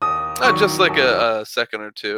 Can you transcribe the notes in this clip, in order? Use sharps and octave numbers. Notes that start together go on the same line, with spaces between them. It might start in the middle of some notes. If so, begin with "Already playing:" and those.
D#2 D#6
D#3 F#3 C#6
D#2